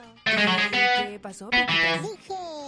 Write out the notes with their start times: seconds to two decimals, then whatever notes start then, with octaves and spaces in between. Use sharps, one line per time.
0.27 A3
0.38 G#3
0.48 F#3
0.58 G#3
0.73 B3
1.53 B3
1.69 E3